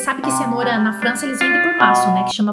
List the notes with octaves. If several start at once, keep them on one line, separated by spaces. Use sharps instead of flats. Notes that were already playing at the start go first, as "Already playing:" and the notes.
Already playing: G4
C3
G3
D4
F4
B2